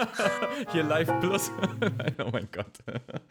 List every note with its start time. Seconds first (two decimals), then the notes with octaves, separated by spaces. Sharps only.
0.24 B3 D5 B5 D6
0.66 A2 C3 G#3 A#3 G#4
1.08 E4 F#4 A#4 C5 G#5